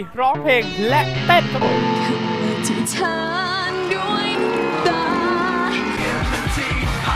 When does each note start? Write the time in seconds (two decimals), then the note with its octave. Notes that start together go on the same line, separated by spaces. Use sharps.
0.35 D3
0.62 F#4
0.89 C3
1.15 C#3 G#3
1.61 A2 F3 B3 A4 A5
4.08 F1
4.35 B2
4.54 C#2
4.72 D#3
4.89 E3
5.07 F#1
5.20 A#2
5.38 B1
5.82 D2
5.97 G#2
6.11 G1